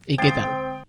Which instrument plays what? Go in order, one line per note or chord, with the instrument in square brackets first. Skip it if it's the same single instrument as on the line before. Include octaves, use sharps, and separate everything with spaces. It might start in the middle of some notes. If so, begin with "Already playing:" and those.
[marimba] D3 G#3 [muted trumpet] C4 [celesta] C5 A6 C7 [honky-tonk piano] G5 D#6